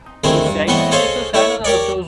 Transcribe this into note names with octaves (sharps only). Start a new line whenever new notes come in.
D2 D3 D#3 C4 E4 G#4
G2
A2 E3 B3 C4 D#5 C#6
G#4 A4 C5 C#5 D#5 F5
A3 E4 C#5 E5
G4 A#4 C#5 D5